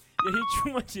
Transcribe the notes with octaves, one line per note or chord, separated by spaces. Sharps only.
D#6
E6
F6
C#6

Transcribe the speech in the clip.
e a gente tinha uma,